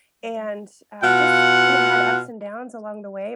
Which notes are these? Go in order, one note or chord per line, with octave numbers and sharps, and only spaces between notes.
B2 F4 F5 F#5